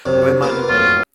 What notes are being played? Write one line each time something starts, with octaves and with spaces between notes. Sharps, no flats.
F#2 C3
A#3 B3 F4
F#2 A2 F4